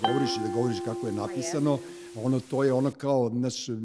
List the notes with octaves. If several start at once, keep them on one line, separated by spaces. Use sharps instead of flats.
F4 G5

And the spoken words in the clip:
govoriš i da govoriš kako je napisano, napisano, ono to je ono kao, znaš,